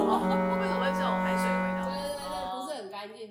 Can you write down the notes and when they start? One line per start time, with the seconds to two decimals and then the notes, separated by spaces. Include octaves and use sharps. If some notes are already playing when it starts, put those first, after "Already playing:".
Already playing: G3 A#3 D#4 G#4
0.21 F#3